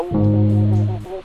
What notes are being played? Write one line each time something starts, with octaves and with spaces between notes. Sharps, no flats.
G1 G#2